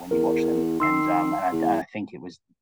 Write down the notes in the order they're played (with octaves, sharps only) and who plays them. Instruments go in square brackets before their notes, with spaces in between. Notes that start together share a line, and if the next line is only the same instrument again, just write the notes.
[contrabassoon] E2 [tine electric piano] A#4
[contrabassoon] D#3 [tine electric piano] C6 E6 C7
[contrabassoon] E2